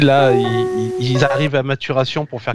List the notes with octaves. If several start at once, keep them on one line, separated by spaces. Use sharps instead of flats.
G4
F#4
C#5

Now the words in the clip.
Là, ils, ils, arrivent à maturation pour faire.